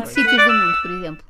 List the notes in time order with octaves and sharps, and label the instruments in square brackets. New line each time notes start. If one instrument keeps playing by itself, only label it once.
[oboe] B4
F#5
D5
E6